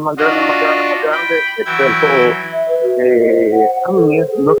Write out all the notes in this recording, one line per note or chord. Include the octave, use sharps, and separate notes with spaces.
D4 F4 F#4 D#5
G5 B5
E3 F#3 E4 G5 G#6
E5
B4
F#4
D#5
C5
F#5
F#5
C5
A4
C5
G#4